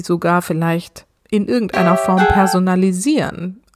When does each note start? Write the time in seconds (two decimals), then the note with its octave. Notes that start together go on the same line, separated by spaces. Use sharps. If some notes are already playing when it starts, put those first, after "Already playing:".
1.73 G4 C#5 E5
2.17 G#4 A4 F#5 G5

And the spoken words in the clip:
sogar vielleicht in irgendeiner Form personalisieren?